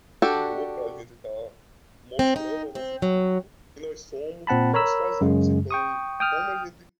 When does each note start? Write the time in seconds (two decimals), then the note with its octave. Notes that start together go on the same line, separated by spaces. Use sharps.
0.22 D4 F#4 G4 A4
2.19 C4
2.36 D#4
2.75 C4
3.02 F#3
4.47 A#2 C4 F#5 A5 B5
4.73 A#4 C#5 A#5 B5 E6
5.21 F#2 C#3 G#3
5.71 G5 C#6 D#6
6.20 G5 D#6 F6